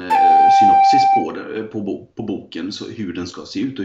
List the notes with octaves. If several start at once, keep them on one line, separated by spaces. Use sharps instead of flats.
A5
G5